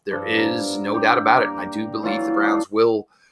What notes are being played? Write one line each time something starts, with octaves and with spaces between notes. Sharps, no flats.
G2 F3
B3 A#4
G4
A#3 A#4
E3 F#3 F4
D4 F4